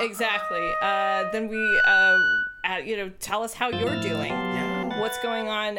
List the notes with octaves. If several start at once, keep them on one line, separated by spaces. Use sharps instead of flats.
D#5
F#6
G2 F3 F4 E6 G6 A6
A2 F3 E4 E6 F6 A6
F#3 B3 G4 F5 A5 C6
B4 F#5 A6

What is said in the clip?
exactly, uh, then we, uh, uh, you know, tell us how you're doing. Yeah. What's going on?